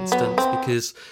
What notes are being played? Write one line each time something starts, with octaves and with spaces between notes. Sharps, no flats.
B3
C4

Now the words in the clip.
instance because.